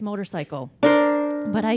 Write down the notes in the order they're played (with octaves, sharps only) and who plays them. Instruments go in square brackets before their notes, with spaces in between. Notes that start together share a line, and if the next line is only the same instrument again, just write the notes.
[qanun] D4 A#4 C5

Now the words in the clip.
motorcycle. But I,